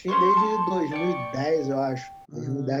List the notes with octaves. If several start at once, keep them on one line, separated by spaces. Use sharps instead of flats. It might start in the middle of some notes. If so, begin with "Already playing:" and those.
C#4 C5 C6 C#6
A5
D5 G5 C#6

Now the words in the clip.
Team desde 2010, eu acho. 2010,